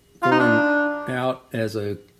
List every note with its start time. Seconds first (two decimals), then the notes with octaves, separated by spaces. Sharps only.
0.23 F4
0.31 D#4
0.40 D4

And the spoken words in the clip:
going out as a